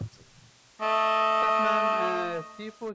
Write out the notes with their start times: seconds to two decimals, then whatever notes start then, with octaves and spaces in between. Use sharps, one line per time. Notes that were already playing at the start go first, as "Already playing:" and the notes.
0.81 A3 D#5